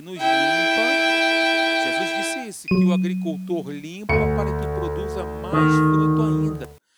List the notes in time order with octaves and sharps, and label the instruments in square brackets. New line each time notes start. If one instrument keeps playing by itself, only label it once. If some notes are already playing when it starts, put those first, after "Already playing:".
[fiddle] E4 G5
[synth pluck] F#3 D#7
[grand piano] D2 C#7
[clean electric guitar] D#3